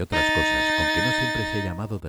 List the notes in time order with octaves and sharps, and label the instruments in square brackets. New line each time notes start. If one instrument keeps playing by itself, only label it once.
[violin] D#4 A6